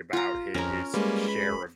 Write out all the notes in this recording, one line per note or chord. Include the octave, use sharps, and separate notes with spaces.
F4 A#5
F2 C#4 A#4
G3 G#3 A#3 B4
B5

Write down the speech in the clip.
about his, share of